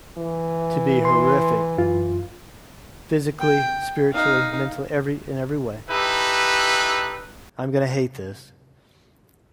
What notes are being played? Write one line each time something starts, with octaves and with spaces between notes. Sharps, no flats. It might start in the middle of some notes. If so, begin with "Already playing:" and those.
E3
C6
F#2 F4
G5
D#4 F5
D#4 E4 G4 A4 B4